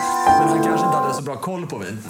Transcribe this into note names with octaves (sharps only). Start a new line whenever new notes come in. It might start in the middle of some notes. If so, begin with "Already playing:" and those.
Already playing: B3 F4 G5
A2 G5
G3 C4 F4
B2